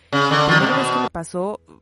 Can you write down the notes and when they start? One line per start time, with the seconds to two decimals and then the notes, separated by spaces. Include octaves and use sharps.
0.12 C#3
0.31 D3
0.49 D#3
0.60 C3
0.66 B2